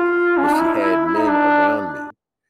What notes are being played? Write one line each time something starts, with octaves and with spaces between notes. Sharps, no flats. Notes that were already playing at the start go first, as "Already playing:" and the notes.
Already playing: F4
C#4
D4
D#4
E4
E4
E4
D#4
D4